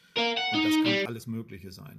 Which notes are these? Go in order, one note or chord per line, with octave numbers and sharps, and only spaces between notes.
A#4 F5
F#5
D#4
G3